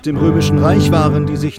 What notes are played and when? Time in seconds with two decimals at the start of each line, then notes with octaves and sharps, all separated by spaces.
0.12 F1 G2 D3 B3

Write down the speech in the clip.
dem römischen Reich waren, die sich